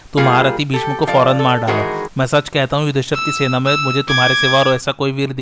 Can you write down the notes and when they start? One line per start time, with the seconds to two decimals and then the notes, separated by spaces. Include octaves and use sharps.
0.17 G3 A#3 F4 G#4
0.74 G4 A4
1.07 F3 D5
1.39 A4
1.67 D#3 E3 G#3 F#4 G#4 A#4
3.14 E6
3.65 E6
4.08 D6 G#6